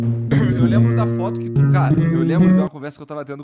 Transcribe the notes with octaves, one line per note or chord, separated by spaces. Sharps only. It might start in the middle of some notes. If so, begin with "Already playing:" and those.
Already playing: A#2
C#3
B2
B2
A#2
A#2
C#3
D#3
E3
F#3